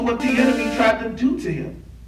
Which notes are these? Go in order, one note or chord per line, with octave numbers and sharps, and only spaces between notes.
D4
C4
A#3 D4